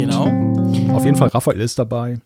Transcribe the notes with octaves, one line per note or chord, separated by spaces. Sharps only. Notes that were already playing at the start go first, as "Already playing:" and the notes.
Already playing: C#3 A3 C#4
F#3
A2 C4
A2
F#3
C3
C#3 C4
F3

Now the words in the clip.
Genau. Auf jeden Fall, Raphael ist dabei.